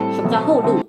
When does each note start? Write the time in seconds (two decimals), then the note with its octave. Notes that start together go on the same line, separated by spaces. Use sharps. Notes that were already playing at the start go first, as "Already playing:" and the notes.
Already playing: A2 G3 C4 A4 A5
0.24 B2 F#3 C4
0.64 D3 G3 C4